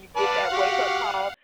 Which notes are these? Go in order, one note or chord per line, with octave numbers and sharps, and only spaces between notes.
B4 D5 F5 F#5 A5
F#4 G4